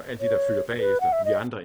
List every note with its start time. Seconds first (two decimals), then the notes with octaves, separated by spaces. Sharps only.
0.20 C#5
0.79 B4
1.00 F#5
1.12 E5
1.25 D#5